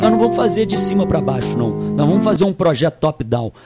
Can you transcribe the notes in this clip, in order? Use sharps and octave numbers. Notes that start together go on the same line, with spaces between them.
B2 G3 F4
G2 D3 G3 F#4
G#2 D#3 G#3
C3 F3 A3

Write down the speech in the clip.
Nós não vamos fazer de cima para baixo, não. Nós vamos fazer um projeto top-down.